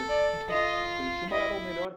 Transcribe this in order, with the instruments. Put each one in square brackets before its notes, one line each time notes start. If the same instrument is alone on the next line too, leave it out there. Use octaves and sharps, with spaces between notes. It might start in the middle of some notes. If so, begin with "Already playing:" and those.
Already playing: [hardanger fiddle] A4
[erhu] D5
[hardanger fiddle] F4 [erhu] D#5
[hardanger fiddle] E4 [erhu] D#5